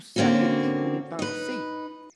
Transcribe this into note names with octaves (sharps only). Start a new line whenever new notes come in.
D3 A#3 C4 C#4 F#4
D#4 B4